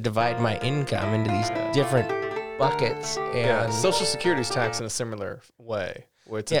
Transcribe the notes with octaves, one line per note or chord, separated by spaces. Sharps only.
F3 A#3
F3
F4
A2 E4
F4
A2
E4
G4
A3 F4
A4
G4
A3
G4
A4
D3 A#4
A4
A3
G4
A#2 A#4
A4
A#4
G3 A4
A#4
A4
A#2 A#4
A4
G4
A#2 A4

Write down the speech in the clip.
divide my income into these different buckets yeah. and Social Security is taxed in a similar way, where it's Yeah.